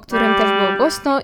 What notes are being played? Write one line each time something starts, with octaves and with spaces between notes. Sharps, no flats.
G3